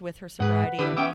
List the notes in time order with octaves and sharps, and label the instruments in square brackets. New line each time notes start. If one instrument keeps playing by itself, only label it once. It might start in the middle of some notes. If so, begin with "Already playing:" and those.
[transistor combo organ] G#2 [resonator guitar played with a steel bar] B4 F#5
[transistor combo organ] D3 [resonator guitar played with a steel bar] E4 G4 B4
[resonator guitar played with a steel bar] B3 C#4 G5 [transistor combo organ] E5 D6